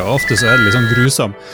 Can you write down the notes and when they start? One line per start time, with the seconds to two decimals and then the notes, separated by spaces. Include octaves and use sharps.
0.18 B6
0.28 A6
0.38 G#6
0.48 F6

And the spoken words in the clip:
Og ofte så er det litt sånn grusom.